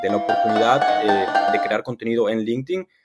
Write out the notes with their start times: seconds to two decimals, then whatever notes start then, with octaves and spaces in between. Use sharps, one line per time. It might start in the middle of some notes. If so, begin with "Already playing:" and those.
Already playing: F5
0.09 E3
0.29 D4 F5 G5
0.49 D4
0.56 E5 F#5
0.69 D4
0.81 F#5 G#5
0.88 D#3
1.08 B3 G5 A5
1.28 D4
1.35 F5 G5
1.48 D4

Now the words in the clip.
de la oportunidad de crear contenido en LinkedIn